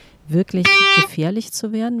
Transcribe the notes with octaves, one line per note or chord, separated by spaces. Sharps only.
G4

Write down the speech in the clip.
wirklich gefährlich zu werden?